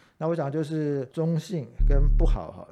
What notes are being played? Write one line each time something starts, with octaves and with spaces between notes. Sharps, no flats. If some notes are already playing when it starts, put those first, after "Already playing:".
D1